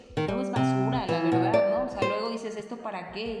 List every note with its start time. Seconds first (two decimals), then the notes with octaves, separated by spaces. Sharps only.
0.17 D#3
0.28 G3
0.56 C3
1.09 E3
1.32 B2
1.54 D5
2.02 C5